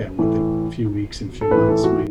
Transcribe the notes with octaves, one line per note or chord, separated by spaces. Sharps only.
A2 E3
A4
A2 E3 B4
A4
F#4